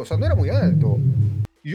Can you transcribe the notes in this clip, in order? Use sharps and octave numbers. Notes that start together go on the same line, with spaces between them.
G#2
F2
G2
G#2
F3
D#3
C3
A#2
C#3
C3
G#2